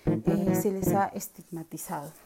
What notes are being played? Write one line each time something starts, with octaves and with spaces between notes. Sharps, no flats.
A2 D#3 F3
E3 F#3
F3
A2 E3 F#3
F#3
A2 D#3 F3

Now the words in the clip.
Eh, se les ha estigmatizado.